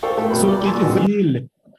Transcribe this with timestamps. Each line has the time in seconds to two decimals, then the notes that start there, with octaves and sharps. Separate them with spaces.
0.03 A4 C5 D5 F5 G5 C#6
0.17 A3 A4 G5
0.30 C2 B2 G3 A#4 B4 B5
0.48 D5
0.66 G#5 A5 C6 C#6 E6
0.82 A1 G#2 E3 B3 F#4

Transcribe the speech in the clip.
So it is real